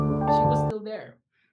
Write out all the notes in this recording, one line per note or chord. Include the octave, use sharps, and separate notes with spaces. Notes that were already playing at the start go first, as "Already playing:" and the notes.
Already playing: D2 A3 D4 D6
D3
G5
D4 A5
D2